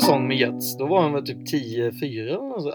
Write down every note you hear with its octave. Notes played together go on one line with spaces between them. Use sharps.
B2 B3 D4 D5 A5 A#5